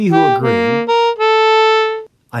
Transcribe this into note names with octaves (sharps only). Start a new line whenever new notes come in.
G4
A#3
A#4
A4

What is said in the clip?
you who agree, I